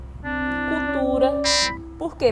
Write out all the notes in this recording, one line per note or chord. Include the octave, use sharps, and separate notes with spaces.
C4 D4
C#4 D5
C4 B5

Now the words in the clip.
cultura. Por quê?